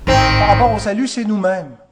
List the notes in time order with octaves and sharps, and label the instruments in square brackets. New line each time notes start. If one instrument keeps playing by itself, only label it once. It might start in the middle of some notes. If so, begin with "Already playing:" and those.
[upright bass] A1 G#2 [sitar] D#3 C4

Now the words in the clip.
par rapport au salut, c'est nous-mêmes.